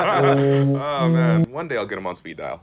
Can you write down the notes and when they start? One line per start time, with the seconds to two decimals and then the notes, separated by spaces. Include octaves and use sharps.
0.16 C#3
1.00 E3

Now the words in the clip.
oh man, one day I'll get him on speed dial.